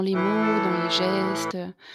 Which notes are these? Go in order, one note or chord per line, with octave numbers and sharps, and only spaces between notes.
A2 E3 E4
A4
A4
G#4